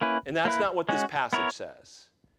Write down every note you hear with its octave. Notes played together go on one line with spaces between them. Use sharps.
A#3 C#4 E4 B4
A#3 E4 B4
G#3 C#4 F#4
B3 E4 A#4 C#5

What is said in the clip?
And that's not what this passage says.